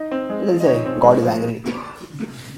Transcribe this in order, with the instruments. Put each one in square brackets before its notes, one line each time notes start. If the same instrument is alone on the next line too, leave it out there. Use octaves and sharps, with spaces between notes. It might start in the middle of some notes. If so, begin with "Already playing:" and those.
Already playing: [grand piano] D#4 D#5
C4
G#3
F3
D#5
D#4 C#5
C4
G#3
F3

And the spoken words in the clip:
he doesn't say God is angry with you.